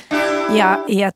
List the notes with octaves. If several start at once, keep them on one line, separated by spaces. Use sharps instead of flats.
D4 E4 G4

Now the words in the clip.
ja, ja